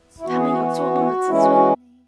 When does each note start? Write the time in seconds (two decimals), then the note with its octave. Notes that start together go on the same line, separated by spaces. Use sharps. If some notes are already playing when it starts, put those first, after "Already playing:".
0.19 E4
0.26 E3 B3 F#4
0.39 G#4
0.51 F#4
0.65 F#4
0.78 F#4
0.99 E4
1.03 F#4
1.29 E3 G#3 C#4 E4
1.42 F#4
1.55 F#4